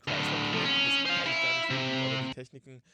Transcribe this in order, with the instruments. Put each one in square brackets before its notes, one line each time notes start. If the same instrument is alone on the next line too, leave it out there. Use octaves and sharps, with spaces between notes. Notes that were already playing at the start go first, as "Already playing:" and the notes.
[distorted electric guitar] D2 A2
C3 F3
C#4
C5 F5
E4
C3